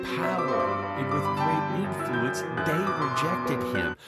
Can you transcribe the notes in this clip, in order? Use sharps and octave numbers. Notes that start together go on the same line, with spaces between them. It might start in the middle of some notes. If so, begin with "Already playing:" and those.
Already playing: F#3 C4 C5
B2
D4 E5
B3 D6
G2 C6
D6
G3
G2
G3
D3 D6
E2 B5
A5
D3 G5
E2
F#3
F#2
E4 E6
F#3 G6
F#2
E3
F#2 F#6
F#2 E6
B2 D6
B2 C6
B2 D6
E2
B3
F#3
D4 F#6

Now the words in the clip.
power and with great influence, they rejected him.